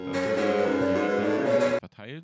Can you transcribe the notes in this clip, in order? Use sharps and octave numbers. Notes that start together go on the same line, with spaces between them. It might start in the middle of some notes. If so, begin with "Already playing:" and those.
Already playing: F#2
C#5
A2
G#2 C#5
B4
F#2
D5
G#2
B4
A2 D5
C#3
B2 C#5
C#5